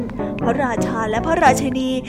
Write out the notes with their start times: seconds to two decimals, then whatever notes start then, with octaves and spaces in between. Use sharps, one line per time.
0.19 G#3 D4 F#4
0.41 D3 F#3 B3 C#4 F#4
0.77 C3 F#3 D#4
1.17 A#1 F#4
1.45 E2 A2 A3 C4